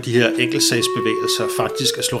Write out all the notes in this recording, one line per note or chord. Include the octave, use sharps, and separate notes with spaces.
E4
F#4
A4
A#4
B4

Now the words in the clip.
de her enkeltsagsbevægelser faktisk at slå